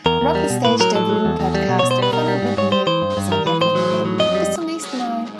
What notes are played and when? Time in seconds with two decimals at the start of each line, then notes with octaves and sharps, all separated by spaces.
0.06 E2 A#4
0.21 E2
0.35 G3
0.50 B2
0.65 A2 B4
0.80 F#3 A#4
0.95 A2 A4
1.10 F#3
1.25 E2
1.40 E2
1.55 G3
1.69 B2
1.79 B2 C#5
1.91 C5
1.98 G3 B4
2.12 B2 A#4
2.28 G3
2.42 G#2
2.57 G#2 C#5
2.72 G3 C5
2.87 E3 C5
3.02 G2
3.17 G2
3.31 G3 A#4
3.46 E3 B4
3.61 A2 C5
3.75 F#3
3.90 A2
4.05 F#3
4.19 F2 D#5
4.35 G3